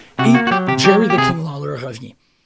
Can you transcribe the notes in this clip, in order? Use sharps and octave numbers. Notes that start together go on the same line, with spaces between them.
C3 F#4
A#3 F#4
F#4
F#3 G4
C3 G4
F#3 G4
A#3
G4
C3 G#4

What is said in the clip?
Et Jerry the King Lawler revient.